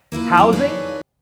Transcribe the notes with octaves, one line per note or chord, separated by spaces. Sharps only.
A#3 E4 F4 B4
F3 F#3 C4
D4 D#4 G#4 A#4 B4 C#5